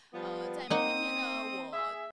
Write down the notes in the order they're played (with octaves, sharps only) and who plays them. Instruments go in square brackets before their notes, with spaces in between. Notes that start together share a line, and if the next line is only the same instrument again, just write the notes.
[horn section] F3 G3 B3
[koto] A#3 D#4 F#5 [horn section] C4 [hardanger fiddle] D#6
[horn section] G#4 E5